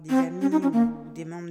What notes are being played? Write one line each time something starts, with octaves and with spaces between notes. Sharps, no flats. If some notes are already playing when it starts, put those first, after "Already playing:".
C4
C#4
D#4
C#4
A#3